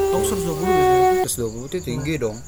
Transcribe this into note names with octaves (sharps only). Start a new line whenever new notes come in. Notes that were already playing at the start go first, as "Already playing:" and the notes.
Already playing: G4
F#4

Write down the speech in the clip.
aku 120 biasanya aku Terus 20 itu tinggi dong.